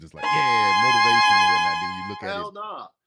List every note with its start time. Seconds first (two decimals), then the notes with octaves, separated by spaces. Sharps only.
0.20 G#5 C6